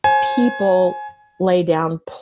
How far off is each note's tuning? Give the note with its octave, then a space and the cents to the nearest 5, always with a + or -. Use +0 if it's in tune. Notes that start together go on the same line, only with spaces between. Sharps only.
C5 +40 G#5 +20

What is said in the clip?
people lay down